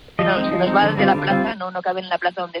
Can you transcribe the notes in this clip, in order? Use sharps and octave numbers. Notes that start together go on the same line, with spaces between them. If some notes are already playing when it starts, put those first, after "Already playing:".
F3 D#5
G#3 C4 D#4
F3
G#3 C4 D#4
D3
G3 C4 F4
D3
G3 C4 F4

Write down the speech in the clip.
se nos, se nos va de la plaza, no, no caben en la plaza donde